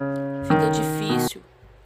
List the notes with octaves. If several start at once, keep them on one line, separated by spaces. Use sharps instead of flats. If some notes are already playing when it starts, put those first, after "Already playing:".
Already playing: C#3
D#3
B2